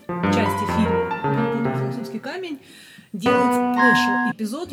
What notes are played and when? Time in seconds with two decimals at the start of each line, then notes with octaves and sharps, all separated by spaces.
0.09 F3
0.23 G2
0.46 B5
0.68 F2
0.85 A#4
1.11 A5
1.24 C#3
1.38 A#3
1.65 C3
3.26 B3
3.76 A#5 C6 G#6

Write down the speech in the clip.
части фильма «Гарри Поттер и философский камень» делают спешл эпизод.